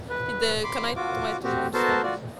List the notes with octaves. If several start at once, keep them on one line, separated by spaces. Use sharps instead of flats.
B4
B5 C6 D6
F4 F#4 D6
C4 F#4 G4
B3 F#4 A4 A#4 C5 A5
F4 F#4 D5